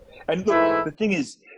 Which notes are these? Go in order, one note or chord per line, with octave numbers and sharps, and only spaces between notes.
G#2 E3 A3 E4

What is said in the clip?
And look, the thing is,